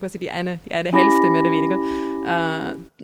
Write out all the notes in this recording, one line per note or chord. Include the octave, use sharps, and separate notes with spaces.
C#4 E4 G4 B5 A#6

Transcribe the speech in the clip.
quasi die eine, die eine Hälfte mehr oder weniger, äh,